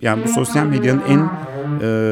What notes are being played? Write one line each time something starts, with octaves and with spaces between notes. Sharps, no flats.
A3
A#3
A#3
G#3
G#3
G#3
G3
F#3
D#3
C3
C#3
D3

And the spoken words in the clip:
Yani bu sosyal medyanın en e,